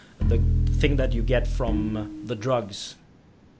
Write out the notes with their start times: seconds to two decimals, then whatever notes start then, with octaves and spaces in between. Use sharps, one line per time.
0.21 E1
1.67 D#4